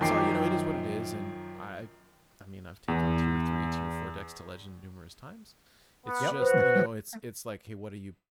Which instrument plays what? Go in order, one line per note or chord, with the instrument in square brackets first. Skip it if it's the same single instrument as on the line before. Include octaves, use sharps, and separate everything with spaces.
[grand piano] F#2 D#3 F3 G5 D6 C7
[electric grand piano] E2
[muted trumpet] B3
[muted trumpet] F#4 [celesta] B4 C5